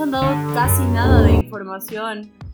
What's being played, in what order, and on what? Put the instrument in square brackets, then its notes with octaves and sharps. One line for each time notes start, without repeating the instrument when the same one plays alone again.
[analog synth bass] D3
F#2
[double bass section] D#2 G#2 D3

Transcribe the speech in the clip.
han dado casi nada de información.